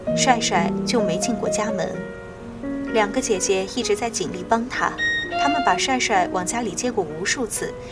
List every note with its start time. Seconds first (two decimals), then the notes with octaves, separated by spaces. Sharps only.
0.08 E3 A#3
0.53 G3 A4
4.98 A#6
5.32 F5